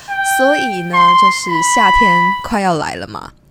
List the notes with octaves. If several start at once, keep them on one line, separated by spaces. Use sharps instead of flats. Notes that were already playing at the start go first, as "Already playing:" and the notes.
G5
C6
B5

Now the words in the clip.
所以呢，就是夏天快要来了嘛。